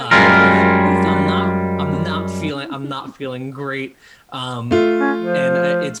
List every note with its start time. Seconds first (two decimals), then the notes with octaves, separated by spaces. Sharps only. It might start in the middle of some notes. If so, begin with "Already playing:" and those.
0.11 F#2 G3 G#3 F4 A#4
4.71 A3 F4
5.00 C#4
5.19 F3